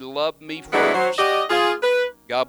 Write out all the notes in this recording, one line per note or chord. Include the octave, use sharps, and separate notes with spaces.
F#3 G#3 A3 B3 D4 E4
F#3 C5
F#4 G4 D5 D#5
F4 G#4
B4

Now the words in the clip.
loved me first. God,